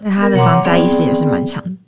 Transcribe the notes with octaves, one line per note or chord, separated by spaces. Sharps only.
B3 A#4
C#5 F#5 A#5 C6 D6
B3 C4 G#4 D5 G5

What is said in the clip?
那他的防灾意识也是蛮强的。